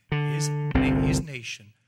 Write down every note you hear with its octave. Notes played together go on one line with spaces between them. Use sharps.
D3
G1 C2 D3 C4